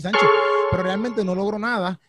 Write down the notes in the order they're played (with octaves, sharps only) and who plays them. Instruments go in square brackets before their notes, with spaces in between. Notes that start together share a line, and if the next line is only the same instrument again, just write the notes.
[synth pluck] G#4 A4 C#5 C6 C#6 F6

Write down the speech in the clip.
Sánchez, pero realmente no logro nada